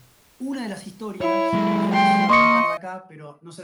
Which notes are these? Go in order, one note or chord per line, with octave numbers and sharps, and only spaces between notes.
E4 C#5
F#3 G#3
G5 C6
A#3 D#5 C6 C#6 C#7